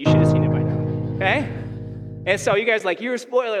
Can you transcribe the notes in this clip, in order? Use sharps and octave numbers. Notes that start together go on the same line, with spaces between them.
G#1 B2 D#3 D#4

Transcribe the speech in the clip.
You should have seen it by now, okay? And so you guys, like, you're a spoiler.